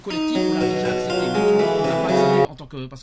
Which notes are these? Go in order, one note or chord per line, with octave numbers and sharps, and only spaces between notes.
D#4
F#3
B2
B2
F#3 F4
G#3
E3 A3
C3
C#3 F#3